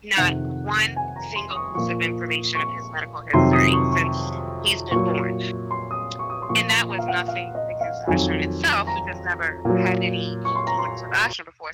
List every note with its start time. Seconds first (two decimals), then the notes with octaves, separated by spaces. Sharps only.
0.17 F2 C3 D#3 F#5
0.96 G#5
1.16 A#5
1.36 C6
1.51 D#6
1.56 C#6
1.75 A#2 F3 C#6
2.55 C#6
3.33 F2 C3 D#3 F#3 C6
3.53 D#6
3.73 C#6
3.92 C#6
4.91 A#2 F#3 C#6
5.71 C6
5.91 D#6
6.19 C#6
6.30 D#6
6.42 C6
6.49 A#2 F3 C#6
6.69 C6
6.89 A#5
6.99 F5
7.08 F#5
7.28 F5
7.55 D#5
7.81 F5
8.07 F2 D#3 F#3 G#5
8.87 A#5
9.65 A#2 F#3
10.45 C#6
10.56 C6
10.67 A#5
10.79 C6